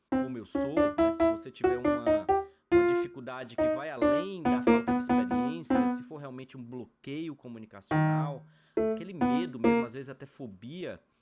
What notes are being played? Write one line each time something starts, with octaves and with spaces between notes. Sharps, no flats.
C4
C#4
D4
E4
E4
F#4
D4
D#4
G4
F4
D#4
D4
B3
A#3
B3
B3
B3
C4
B3
D#3
A3
B3
A#3